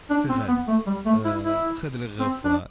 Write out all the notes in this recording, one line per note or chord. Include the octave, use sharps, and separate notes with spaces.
D4
C4
B3
A3
G3
A3
E4
E4
C4
D4